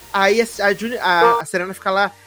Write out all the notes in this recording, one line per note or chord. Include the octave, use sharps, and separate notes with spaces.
A#4 A#5 D6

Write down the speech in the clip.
Aí a, a, Juni- a- a Serena fica lá